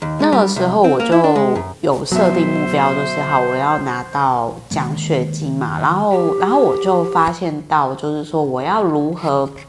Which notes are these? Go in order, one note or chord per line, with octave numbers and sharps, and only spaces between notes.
D#2
G#3
G3
C2
C4
A#3
E4
D4
G#3
F#2
B2 F#3 C5 E5
D#3 F3 G#3 A#3
G4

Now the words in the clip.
那个时候我就有设定目标，就是好，我要拿到奖学金嘛。然后，然后我就发现到，就是说我要如何